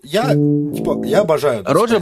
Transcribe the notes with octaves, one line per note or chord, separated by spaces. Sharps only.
D3
A1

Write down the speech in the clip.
Я типа, я обожаю Dead Роджер Space.